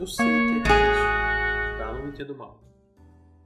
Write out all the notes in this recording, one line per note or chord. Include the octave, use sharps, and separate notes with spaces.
A#3 C#5
A1 G#3 F#4 G#4